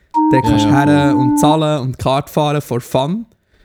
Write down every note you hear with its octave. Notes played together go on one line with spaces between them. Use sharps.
D#4
D4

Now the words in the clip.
da Ja, kannst du ja, her und zahlen und Kart fahren for fun.